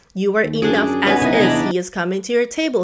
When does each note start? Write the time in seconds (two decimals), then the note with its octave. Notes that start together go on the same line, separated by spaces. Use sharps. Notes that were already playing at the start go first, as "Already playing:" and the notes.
0.43 D#2
0.62 F#2 D4 G#4
1.06 B3 D#4 B4 C#5 G#5
1.22 B1 C3 E4 G#5 A#6
1.40 E2 D4 D#5 A#5 B5